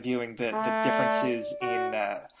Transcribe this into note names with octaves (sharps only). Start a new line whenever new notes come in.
A3
D5
F#4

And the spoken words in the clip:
viewing the the differences in uh,